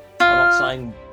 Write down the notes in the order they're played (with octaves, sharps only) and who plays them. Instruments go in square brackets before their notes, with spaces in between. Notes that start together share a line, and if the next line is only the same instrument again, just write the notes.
[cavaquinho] F4 [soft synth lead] F6